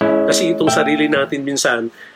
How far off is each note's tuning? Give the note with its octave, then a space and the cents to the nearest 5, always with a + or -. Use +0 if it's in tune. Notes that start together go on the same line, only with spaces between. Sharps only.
G#3 +30 C#4 +0 E4 +0
A3 +40 E5 +0 G5 +0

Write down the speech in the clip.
Kasi itong sarili natin minsan,